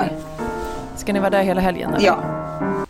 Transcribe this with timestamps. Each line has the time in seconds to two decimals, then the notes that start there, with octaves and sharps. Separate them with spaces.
0.02 D#3
0.39 A#3 F4 A4
0.75 C2
1.12 C3 F3 A3
1.49 C3
1.86 D#3 A#3 F4 A4
2.23 D#2
2.60 D3 G3 D4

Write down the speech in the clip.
där. Ska ni vara där hela helgen? Eller? Ja.